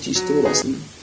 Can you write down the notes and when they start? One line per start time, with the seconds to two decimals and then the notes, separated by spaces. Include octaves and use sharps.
0.15 F#3
0.45 B3 D#4 G#4